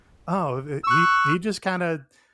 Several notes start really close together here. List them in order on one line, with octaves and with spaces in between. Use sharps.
E6 C#6 F#6